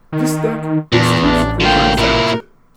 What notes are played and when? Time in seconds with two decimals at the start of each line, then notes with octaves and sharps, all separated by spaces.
0.13 D#3
0.92 E2 A#2 D4
1.23 A1 D4
1.61 D3 A#3 F4 G5
1.98 A#2 E4 A#4